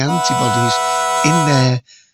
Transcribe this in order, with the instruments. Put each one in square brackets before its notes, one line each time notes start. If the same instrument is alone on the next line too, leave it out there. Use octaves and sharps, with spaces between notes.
[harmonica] B4 E5 F#5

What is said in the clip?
antibodies in their